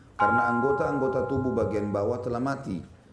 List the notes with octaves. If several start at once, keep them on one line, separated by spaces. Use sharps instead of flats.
G#5 C6 F6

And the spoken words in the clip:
Karena anggota-anggota tubuh bagian bawah telah mati